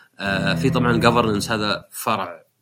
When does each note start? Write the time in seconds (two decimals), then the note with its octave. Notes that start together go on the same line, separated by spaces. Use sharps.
0.23 E2 C3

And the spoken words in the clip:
آه، في طبعا governance هذا فرع